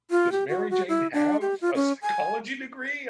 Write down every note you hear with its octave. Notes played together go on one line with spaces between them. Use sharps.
F4
G4
F#4
F#4
E4
D4
G4
F4
C#4
G#5